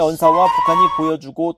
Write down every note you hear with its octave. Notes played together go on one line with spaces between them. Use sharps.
B5
C6
A#5
B5
C#6